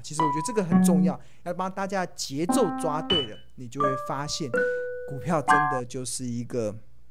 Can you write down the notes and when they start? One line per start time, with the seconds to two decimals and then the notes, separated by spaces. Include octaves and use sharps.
0.20 B5
0.72 F#3
2.49 C4
3.10 F#7
3.80 D5 D6
4.54 B4 F#6
5.48 F#5 A5 C6 D6 G6 G#6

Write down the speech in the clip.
其实我觉得这个很重要，要帮大家节奏抓对了，你就会发现股票真的就是一个